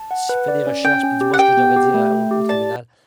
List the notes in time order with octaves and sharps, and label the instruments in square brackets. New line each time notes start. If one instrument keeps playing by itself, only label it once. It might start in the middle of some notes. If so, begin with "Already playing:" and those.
Already playing: [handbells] A5
F#5
B4
D5
C#4
[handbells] C#4 [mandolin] G5
[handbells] C#4
G4
[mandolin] F#5
[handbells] G4 [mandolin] G5
[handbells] B3
G4
A3
A3
G4
[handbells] D5 [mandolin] A5